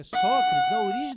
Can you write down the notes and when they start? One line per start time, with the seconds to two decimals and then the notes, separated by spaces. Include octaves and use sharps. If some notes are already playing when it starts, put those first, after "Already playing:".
0.14 F#5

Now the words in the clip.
é Sócrates, a origem